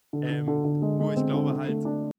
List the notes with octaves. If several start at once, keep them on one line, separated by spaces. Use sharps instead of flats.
D3
D3
D3
D3
G#3
G#3
C4
D3
D3
A3
D4